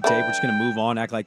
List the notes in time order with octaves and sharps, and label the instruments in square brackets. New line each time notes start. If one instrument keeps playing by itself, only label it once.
[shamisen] A3 D4 B4 [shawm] G5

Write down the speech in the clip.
tape. We're just going to move on, act like